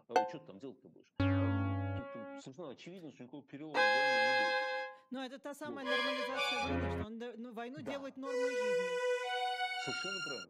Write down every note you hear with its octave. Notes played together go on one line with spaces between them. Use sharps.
C5 F#5 A5
G2 C#4
C5 G#5
B4 D5 C6 G#6
C#5 F#5 G#5 D6
F2 C#3
B4
F#5
F6